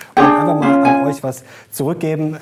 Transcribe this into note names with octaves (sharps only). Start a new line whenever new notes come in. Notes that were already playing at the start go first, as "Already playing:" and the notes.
D4 F4 G#4 G5
C#4 F4
G#5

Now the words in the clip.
Und einfach mal an euch was zurückgeben.